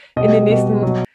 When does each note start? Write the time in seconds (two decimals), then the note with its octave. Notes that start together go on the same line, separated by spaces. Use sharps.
0.16 B2 G3 D#5
0.50 B2 G3
0.82 B2 F#3